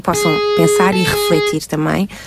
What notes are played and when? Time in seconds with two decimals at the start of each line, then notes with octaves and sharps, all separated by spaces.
0.14 G#4
0.93 A4
1.13 G#4
1.33 G#4